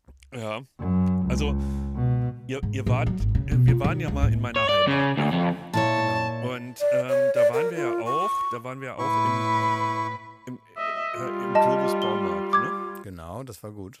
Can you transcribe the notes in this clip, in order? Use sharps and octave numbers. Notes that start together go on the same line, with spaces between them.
F#2
C#2
B2
G#2
A#1
F#3
G#1
C#3
B2
F4
D#3
C#2
A2
C#5
D5
C#3
D2
F2
A#2 E4 C#5 A5
D5
C#5
D5
A#4
F4
C#6
A2 E4 B4 C#6
D#5 E5
G3 F4
D#5 A5
G7
D6 G#6